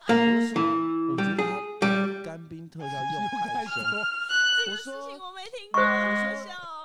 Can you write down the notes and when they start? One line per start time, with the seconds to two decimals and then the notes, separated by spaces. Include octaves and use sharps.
0.09 A#3
0.56 E3
1.18 G3
1.39 G#4
1.82 G3
2.81 G#5
3.68 F6
4.30 F#6
5.74 G#3 C5 C#6